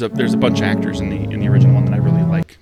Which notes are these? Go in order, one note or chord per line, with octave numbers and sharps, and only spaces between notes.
C#3 F#3 A3
G#2 F#3 G#3 A3 C#4
G#1 D#2
A1 F#2 C3 F#3 G#3
E3 F#3